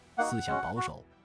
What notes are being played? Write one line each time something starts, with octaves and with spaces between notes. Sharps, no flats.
A#3 D#4 F#4 F#5
G#3 C#4 F#4
F#4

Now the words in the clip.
思想保守，